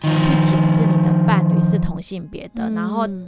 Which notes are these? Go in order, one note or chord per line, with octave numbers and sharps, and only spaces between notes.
D#3 F3